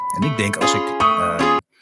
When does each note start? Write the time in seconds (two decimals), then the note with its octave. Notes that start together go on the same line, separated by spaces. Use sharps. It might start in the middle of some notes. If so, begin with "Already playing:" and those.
Already playing: B5
0.22 A3
0.61 C#4 F4 G#4
1.00 A3 C#6 D#6
1.39 C#4 F4 G#4